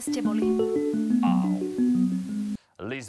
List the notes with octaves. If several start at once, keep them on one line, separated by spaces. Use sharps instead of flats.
D4
A3
F#4
A4
D4
A3
B3
F#3
D4
F#4
B3
F#3
C4
G#3